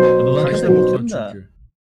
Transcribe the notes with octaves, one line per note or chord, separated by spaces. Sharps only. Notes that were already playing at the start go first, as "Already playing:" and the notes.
Already playing: B2 F#3 C5
B2 F#3